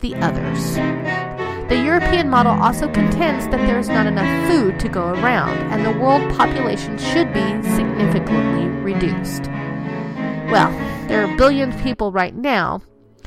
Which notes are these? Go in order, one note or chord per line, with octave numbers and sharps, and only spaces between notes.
E2 C3 E3 G#3 C4
A3 C#4
C4 D#4
D#4 F#4
F#2 E3 F#4 A4
E4 G#4
D#4 F#4
E3 G#3
D#2 D#3
E3 G#3
F#3 A3
G#3 C4
E2 C#3 E3 C4 D#4
C#4 E4
D#2 C#3 E3 C#4 E4
D#4 F#4
E4 G#4
F#4 A4
E2 C#3 E3 D#4 F#4
C4 D#4
A3 C#4
D#2 C#3 E3 F#3 A3
E3 G#3
A3 C#4
E2 C#3 E3 F#3
E3 G#3
F#3 A3
E2 D#3 G#3 C4
C4 D#4
A3 C#4
C4 D#4
G#2 D#3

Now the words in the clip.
the others. The European model also contends that there is not enough food to go around, and the world population should be significantly reduced. Well, there are billions of people right now,